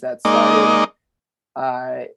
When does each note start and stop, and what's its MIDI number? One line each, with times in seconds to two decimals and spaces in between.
0.25 0.84 56
0.25 0.84 58
0.25 0.84 63
0.25 0.84 74
0.25 0.84 75